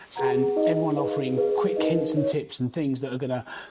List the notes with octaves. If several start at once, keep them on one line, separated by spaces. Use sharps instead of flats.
G#4 B4 F#5 A#5
D#4 G#4 D#5
G#4 B4 F5
G#4 B4 F5
D#4 A#4 D#5
C#5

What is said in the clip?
and everyone offering quick hints and tips and things that are going to